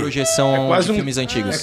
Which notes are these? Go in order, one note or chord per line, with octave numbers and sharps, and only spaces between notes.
E5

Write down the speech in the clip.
projeção É quase de um- filmes antigos.